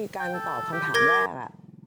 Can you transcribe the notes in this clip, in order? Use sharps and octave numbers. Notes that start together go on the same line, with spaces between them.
G5
A4
G4
A#4 D6 G#6 A#6